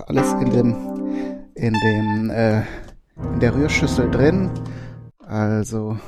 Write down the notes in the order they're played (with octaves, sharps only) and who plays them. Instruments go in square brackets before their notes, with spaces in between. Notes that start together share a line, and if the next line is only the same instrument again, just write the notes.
[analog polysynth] G3 C4 D4
A5 A6
[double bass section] A#1 E2 A#2 D#3 C4